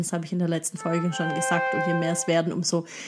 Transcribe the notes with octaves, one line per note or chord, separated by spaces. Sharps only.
A4
C5 G5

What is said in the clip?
Das habe ich in der letzten Folge schon gesagt. Und je mehr es werden, umso